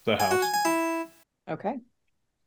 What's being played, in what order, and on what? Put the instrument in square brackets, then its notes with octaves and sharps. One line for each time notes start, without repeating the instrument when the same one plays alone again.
[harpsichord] G#5
F#4
G#5
G#5
E4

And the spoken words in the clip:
the house. Okay.